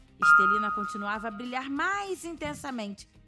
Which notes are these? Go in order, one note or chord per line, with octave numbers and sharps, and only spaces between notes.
D#6 F6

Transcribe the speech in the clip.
Estelina continuava a brilhar mais intensamente